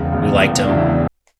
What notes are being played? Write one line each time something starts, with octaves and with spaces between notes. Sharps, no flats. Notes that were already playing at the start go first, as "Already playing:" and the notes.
Already playing: E1 E2 C#3
E1 E2 C#3
E1 E2 C#3
D4
E1 E2 C#3 E4